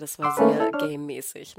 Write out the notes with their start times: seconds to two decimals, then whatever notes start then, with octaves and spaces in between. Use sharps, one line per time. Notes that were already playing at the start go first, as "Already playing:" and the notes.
0.22 F#5 C6 D6 E6
0.37 A3 A#3 C#4 A4 B4
0.60 E4 A4
0.73 D4 C#5 F6